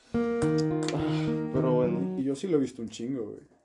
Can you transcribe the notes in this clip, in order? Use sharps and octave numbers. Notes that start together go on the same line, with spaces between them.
A#3
D#3
F4
D#3
A#3
D#3
F#3